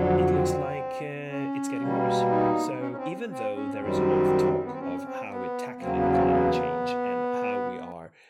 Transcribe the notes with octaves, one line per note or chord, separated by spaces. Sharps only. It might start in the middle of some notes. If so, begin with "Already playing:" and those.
Already playing: F2 D3 F#3
C4
C#4
B2 G3 A#3
D#4
C#4
C#4
C4
C4
C#4
C#4
F#2 D#3 G3 C4
B3
C4
C#4
C4
B3
E2 C#3 F#3 A#3 C4
B3
C4
B3